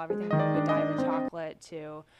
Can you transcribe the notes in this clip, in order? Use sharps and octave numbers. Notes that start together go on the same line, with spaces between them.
G#3
D#3 D#5
D5
D4
D#5
D4
C4